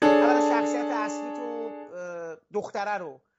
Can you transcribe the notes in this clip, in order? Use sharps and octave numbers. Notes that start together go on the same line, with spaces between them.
D4 G#4 A4 C#5